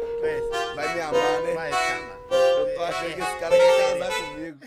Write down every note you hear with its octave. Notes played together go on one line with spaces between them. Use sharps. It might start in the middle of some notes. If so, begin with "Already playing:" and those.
Already playing: A#4
A#4
F4 G4
E4 F#4
D#4 F4 B4
E4 F#4
F4 G4 C5
E4 F#4
F#4 G#4
A4 C5
A#4
G4 A4
A4 B4